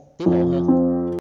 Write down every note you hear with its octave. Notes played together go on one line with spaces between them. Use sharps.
F2
C4